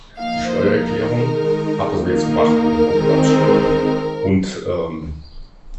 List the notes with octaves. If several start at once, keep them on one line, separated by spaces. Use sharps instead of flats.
F3 A#3 D#4 F5
C5
A#4
D#3 G#3 D#4
D#3 A#3 D#4 A#4
D#3 G#3 C4 D#4